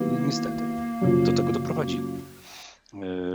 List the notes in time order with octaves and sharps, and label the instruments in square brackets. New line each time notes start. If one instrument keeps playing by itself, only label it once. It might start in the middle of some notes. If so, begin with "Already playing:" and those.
Already playing: [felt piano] D#3 F#3 B3 E4 G4 [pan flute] A#3
[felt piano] F#2 C#3 F3